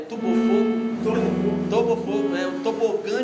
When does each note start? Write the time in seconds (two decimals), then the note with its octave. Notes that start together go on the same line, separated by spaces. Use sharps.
0.18 A3 A#3 A4
0.96 E2 F#3
2.05 C#4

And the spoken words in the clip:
tubofogo? Tobofogo. Tobofogo, é o tobogã